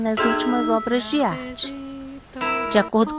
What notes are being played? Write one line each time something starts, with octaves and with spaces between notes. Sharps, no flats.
B3 F#4 G#4 A4 E5 C6 G#6
E4 A#4